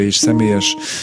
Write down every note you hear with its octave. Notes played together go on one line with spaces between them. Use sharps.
D#4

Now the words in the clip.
és személyes